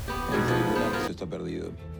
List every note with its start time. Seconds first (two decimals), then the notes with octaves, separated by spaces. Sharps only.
0.08 B3 G4
0.32 G#2 B2 D4 G#4
0.48 F3 B4
0.75 B3 C5
0.93 B3 F4 G#4 A#4